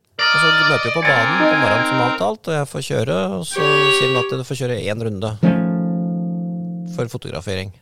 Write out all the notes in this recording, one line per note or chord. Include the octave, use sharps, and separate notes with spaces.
A#4 D5 D#5
C4 A#4 G#5 A6 C#7
D#4
G4 C#5
D#3 F3 A3 C#4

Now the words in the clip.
Og så møter vi på banen på morgenen som avtalt, og jeg får kjøre, og så sier hun at du får kjøre én runde for fotografering.